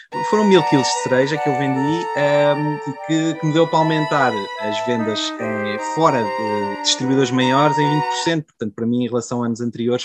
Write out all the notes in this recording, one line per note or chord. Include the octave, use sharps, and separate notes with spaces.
B4 A#5
D5 F#5 A5
B4
D5 F#5 A5
A4 A#5
D5 G5
A4
D5 G5
B4 B5
E5 A5
B4
E5 A5
D#4
G4 C5
D#4 A#5
G4 C5
D4
F#4 B4
D4 A#5
F#4 B4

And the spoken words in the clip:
foram mil quilos de cereja que eu vendi um, e que, que, me deu para aumentar as vendas em, fora de distribuidores maiores em 20%, portanto, para mim, relação a anos anteriores.